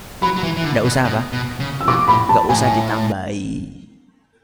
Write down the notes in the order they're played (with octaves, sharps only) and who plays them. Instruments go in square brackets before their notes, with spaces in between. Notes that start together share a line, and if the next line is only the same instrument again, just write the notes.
[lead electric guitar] F#3 [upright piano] B5
[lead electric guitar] F#3
E3
E3
D3
B2
B2
B2
C#3
[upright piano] E6
[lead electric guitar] B2 [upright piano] D6
[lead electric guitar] A2 [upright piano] B5
[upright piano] A5
[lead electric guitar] A2 [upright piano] G#5